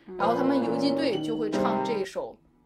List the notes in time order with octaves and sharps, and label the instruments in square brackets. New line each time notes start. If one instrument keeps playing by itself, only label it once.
[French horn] A#2 [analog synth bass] F3 [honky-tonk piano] B4 C5 B5
[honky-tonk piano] E3 [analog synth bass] C#4
[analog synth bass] D#3 [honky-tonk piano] F#7
[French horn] C3 [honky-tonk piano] G3 C4 G#4